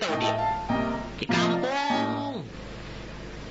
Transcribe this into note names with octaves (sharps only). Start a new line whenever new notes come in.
A2 A3 D#5 G5
A5
D#5 G5
F5 A5
C3 G3 A#3 D#5 G5
C3 F3 A#3 F5
D#5
D5 F5
A5
A2 G3 A#3 D#5 G5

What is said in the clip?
tahu dia di kampung,